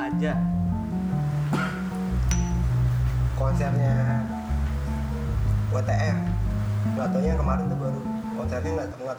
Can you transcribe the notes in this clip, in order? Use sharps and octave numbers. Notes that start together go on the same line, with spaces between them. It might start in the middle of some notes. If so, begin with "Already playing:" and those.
Already playing: D4
F3
F3
F#2
A3
F#3
D3
D3
F#3
F#3
F#3
B1
F3
B1
B1
B1
B1
B1
F3
B2
A3
A3
A3
C#2
C#2
A3
C#2
G#1
G#2
G#2
G#2
F3
G#1
G#2
G#2
A3
F#3
C#2
F#3
C#3
A3
A3
A3
F2
D4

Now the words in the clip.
aja? Konsernya WTF. Nggak taunya yang kemarin tuh baru konsernya nggak nggak